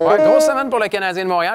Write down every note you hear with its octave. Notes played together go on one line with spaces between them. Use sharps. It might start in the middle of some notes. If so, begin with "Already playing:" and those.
E3
G#3
D#4